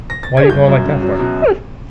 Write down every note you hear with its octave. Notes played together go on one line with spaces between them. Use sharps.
A#6
A6
G#6
G1 G6
F#2
C#3
F#3
B2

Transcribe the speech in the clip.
Why are you going like that for?